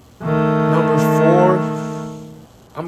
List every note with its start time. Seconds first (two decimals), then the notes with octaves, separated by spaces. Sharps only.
0.23 D#3 A3